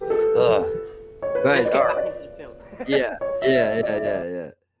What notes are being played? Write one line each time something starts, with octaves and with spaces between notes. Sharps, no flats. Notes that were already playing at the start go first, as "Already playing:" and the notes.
Already playing: G4 A4 B4
A4
C#5
B4
D5
C#5
D5
D5
C#5
E5
E5
D5
D5
E5
D5